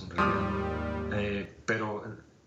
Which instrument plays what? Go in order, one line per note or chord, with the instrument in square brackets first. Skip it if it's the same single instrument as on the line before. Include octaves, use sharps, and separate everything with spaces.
[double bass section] D#2 G#2 [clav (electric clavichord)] F3 [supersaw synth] G3 [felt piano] D6 D#6 F6